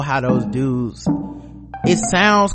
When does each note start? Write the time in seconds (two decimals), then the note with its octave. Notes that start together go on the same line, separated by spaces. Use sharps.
0.29 D3 F3 G#3 B3 D#4 G#5
1.06 E3 G3 A#3 D4
1.74 G5
1.84 C3 E3 A3 C4 E4 F#5
2.03 F5